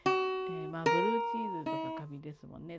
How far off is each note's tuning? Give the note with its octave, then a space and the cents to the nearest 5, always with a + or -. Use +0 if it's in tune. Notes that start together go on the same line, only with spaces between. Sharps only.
F#4 +25
A#4 +5
E4 -45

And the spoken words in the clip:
えー、まあブルーチーズとかカビですもんね。